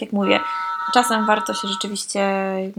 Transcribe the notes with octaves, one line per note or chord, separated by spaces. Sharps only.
A#5 D6 E6 F#6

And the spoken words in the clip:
jak mówię, czasem warto się rzeczywiście